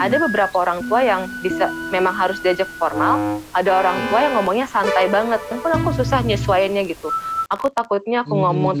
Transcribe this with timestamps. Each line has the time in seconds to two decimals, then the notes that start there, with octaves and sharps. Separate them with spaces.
0.12 G#6
0.81 B3 F#6
1.50 E4
2.92 G#2
3.67 C4 G#4 B4 C5 D5
4.84 A4 B4 D5
5.74 C2 A#2 C#4 E4
7.04 E6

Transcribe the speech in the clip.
ada beberapa orang tua yang bisa memang harus diajak formal, ada orang Hmm. tua yang ngomongnya santai banget. Pun aku susah nyesuaiinnya gitu. Aku takutnya aku ngomong Hmm.